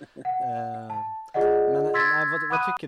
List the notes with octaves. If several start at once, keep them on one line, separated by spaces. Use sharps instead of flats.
F#5
A5
F4 G#4 D5 D#5 F#5
C6 E6 G#6 A6 B6
F#5 B5 D6 D#6 F#6 D#7